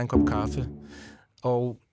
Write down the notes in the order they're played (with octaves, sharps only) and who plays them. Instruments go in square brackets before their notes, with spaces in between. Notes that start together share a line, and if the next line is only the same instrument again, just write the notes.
[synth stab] D2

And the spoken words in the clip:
en kop kaffe. Og